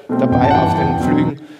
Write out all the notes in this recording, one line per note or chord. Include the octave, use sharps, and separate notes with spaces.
B2 A3 C4
A1 G5
A5
F#5
G2 E3 G3 G5
E2 G5
B2 F#3 C4